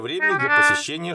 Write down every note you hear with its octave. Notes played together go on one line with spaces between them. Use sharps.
D#4
G4
C#4
D4